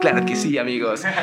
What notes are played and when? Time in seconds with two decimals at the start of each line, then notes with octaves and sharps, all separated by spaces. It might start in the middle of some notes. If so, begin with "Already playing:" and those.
Already playing: F#4
0.12 F#3 A#3
0.32 G#3 B3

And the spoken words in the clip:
Claro que sí, amigos.